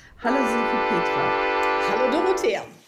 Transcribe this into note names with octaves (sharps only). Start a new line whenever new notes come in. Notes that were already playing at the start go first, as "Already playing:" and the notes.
D4 F4 G4 A4 B4